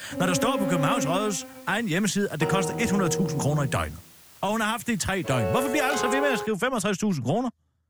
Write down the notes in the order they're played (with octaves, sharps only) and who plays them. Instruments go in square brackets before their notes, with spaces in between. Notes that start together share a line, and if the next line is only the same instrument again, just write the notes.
[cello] C4 [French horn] C#4
[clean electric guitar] E2 D#3 F#3 [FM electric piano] A#4
[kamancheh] F#4 E5 [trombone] A4 [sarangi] C#5
[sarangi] G#4 [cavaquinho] C5 F#5 D#6